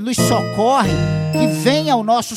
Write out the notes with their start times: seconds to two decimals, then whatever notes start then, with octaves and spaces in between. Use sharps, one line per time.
0.18 A#2 F3 A3 D#5 B5
0.85 G1 G2 D#3 F4 B6
1.33 D#4 E7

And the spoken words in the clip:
nos socorre, que vem ao nosso